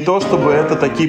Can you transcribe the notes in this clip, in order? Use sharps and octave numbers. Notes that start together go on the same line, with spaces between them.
D#2 C#3 G3 D#5
C5
A#4
G#1 G#2 D#3 G#3 D#5
A#2 G#3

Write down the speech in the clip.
то, чтобы это такие